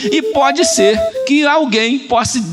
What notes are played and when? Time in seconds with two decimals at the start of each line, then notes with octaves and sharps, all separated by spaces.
0.04 G#4
0.22 A4
0.34 E5
0.40 F5
0.59 E5
0.76 E5
0.95 E5
1.14 C5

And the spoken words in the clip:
E pode ser que alguém possa,